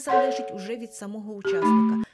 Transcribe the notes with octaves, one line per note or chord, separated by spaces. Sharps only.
A4 C#5 F#5 C6
G4
A3 D#4 B5